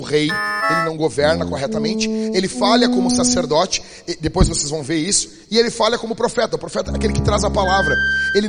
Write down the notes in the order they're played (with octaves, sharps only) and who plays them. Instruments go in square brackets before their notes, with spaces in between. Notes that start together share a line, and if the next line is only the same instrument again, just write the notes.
[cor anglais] G#3 [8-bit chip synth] A6
[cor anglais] C#4 [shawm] E5
[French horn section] F2
A3
B3
[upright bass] E4
[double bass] C#2
[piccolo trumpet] G6